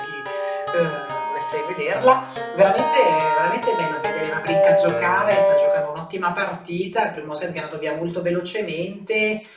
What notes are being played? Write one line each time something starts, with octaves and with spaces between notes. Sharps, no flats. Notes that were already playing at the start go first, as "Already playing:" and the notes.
Already playing: G#4
G3
G#4
D#4
D#4
C3
A#3
D#4
A#4
A#4
G#3
G3
A#2
G3